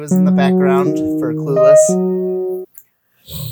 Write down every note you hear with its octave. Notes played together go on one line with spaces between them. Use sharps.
F#3
D#3
D#5
F#3